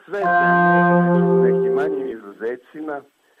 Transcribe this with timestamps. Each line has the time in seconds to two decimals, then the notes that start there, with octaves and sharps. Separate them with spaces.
0.22 F3 F5 C6 G6
1.15 G4